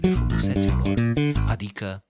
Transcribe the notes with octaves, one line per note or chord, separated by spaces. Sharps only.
F#3
A#1
A1
G2
G2
B1
G2
A#2
D3
G#1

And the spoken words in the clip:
de frumusețea lor, adică